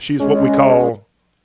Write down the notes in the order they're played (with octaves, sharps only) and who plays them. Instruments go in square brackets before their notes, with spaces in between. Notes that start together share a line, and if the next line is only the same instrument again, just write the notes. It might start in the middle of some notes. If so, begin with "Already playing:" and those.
[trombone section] G#3 [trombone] C#4